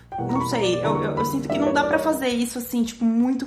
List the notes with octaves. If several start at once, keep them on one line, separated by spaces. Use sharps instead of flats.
G5
E2 B2 G3 A#3 F#5
A#5
C#6
B5
A#5
D5
D5
E2 D3 G3 A#3 A#5
C#6
B5
G2 E3 G3 A#3 E5
C#5
D5
C#5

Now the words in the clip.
Não sei, eu, eu, eu sinto que não dá pra fazer isso assim, tipo, muito